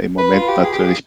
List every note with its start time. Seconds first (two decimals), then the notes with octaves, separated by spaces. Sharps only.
0.18 B4
0.34 F4
0.49 G4
0.64 G#4
0.73 G4
0.81 G#4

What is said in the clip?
im Moment natürlich